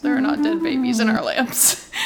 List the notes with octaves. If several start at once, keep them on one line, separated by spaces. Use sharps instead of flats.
D4
C4
D4
D4
E4
E4
C4
B3
A3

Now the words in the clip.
They're not dead babies in our lamps.